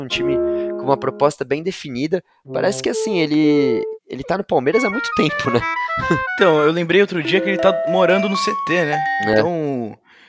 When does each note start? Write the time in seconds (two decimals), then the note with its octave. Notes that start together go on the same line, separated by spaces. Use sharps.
0.10 G#3 B3 F4
2.48 C3
2.93 A4
3.44 A4
4.73 C#6
4.92 A#4
5.12 D#6
5.29 D5
5.45 C#5
5.61 E4
5.76 B5
5.88 E5
6.02 C5
6.27 F#5
6.39 A#4
6.55 F4
7.25 E4
7.37 C5
7.59 E5
7.87 E5
8.10 D7
8.35 C#6
8.70 A#6
8.93 G5
9.06 A#6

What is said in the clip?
um time com uma proposta bem definida, parece que assim, ele ele tá no Palmeiras há muito tempo, né? Então, eu lembrei outro dia que ele tá morando no CT, né? É. Então,